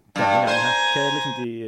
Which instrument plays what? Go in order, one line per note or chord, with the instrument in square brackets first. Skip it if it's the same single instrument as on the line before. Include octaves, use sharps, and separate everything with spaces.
[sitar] G2 [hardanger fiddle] D4
[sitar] C5 [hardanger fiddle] G#5 A#5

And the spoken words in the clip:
denne gangen her? Hva er liksom de,